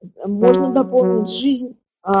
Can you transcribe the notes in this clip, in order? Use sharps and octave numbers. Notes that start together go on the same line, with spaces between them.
F#3
F#3